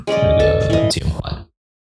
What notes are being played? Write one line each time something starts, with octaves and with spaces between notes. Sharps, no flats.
G#3 C#4 D5 D#5
A4 A5
E3 D#5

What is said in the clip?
那个减缓？